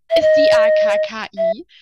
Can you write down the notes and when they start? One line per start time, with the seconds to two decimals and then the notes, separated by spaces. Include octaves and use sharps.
0.10 E5
0.21 D#5
1.37 E5